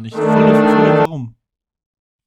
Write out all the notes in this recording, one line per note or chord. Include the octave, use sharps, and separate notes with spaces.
D#3 A3 D4